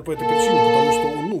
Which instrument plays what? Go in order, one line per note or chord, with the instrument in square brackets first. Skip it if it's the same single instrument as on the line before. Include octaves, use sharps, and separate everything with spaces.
[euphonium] A#3 [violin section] A4